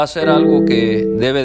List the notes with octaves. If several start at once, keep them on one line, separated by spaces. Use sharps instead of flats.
E3 G3 E4 G4 B4
A4
A4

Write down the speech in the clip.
a hacer algo que debe